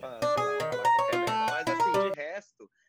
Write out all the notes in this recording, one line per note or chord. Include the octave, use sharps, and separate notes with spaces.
D4
G#4
D#3
B4
A#5
C#5
F4
A3
F#5
E4
A#4
G3